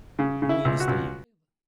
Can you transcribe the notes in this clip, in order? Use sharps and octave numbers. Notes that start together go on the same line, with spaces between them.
C#3
C#3
E4
C#2
F#4
C#2